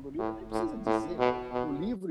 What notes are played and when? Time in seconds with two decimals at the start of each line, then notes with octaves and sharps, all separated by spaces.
0.19 A2
0.52 A2
0.86 A2
1.19 B2
1.52 B2